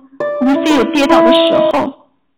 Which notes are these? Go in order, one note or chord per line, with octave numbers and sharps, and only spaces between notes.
D5
E4
B4
E4
D#5